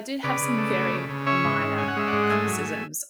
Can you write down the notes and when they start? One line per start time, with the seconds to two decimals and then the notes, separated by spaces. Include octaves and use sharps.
0.23 C#3 B4 D5
0.41 C#3
0.58 A3
0.76 C#3
0.92 C#3
1.09 C#3
1.26 C#4 C#5 E5
1.44 G#2
1.61 C#4
1.78 C#4 G#5
1.88 F#5
1.96 G#3 E5
2.08 G#2 D5 F#5
2.23 F#5
2.30 A3 E5 G#5
2.47 F#3
2.65 A3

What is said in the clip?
did have some very minor criticisms